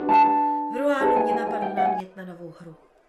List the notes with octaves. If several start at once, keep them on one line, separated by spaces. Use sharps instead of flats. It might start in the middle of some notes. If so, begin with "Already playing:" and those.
Already playing: D4 F#4 B4
A5
A5
D#4 G#4 B4 A5
G#5
G#5
G#5
G5
F#5
G#5